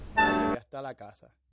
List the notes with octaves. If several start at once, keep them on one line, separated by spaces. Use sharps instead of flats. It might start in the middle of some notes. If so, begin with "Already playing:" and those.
G2 F#3 A3 A5